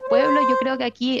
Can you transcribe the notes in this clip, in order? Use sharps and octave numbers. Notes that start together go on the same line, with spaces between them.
C5
C#5
C5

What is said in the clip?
pueblo, yo creo que aquí